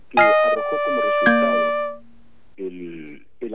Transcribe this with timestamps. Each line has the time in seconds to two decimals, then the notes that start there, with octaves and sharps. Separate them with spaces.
0.17 D#5 G#5 F6 C7
0.56 D5
1.26 A#3 G6 G#6